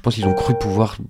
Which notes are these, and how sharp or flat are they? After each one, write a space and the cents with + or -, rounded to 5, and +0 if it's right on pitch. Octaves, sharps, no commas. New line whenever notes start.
A#4 +0 C#5 -30 G5 +0